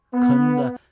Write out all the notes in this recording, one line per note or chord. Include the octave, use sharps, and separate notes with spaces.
B3